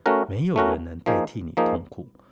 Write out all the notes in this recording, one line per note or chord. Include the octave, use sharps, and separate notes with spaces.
A3 C#4 F#4 A#4
A3 C#4 F#4 A#4
F3 A#3 D#4 G#4
F3 A#3 D#4 G#4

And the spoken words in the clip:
没有人能代替你痛苦，